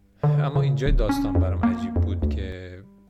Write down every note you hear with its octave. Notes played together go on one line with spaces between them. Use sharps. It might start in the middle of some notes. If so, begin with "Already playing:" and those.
D3
C#3
D1
C#4
F2
A#3
F2
D2